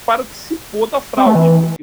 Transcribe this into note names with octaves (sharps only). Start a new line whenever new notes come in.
C4
A3
E3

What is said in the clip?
participou da fraude, porque